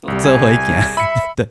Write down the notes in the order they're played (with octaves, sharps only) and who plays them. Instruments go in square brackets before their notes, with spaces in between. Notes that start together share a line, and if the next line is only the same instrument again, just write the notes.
[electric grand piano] C2 G3
[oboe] G#5
[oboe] E5 [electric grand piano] B5 C#7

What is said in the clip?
做回给，对。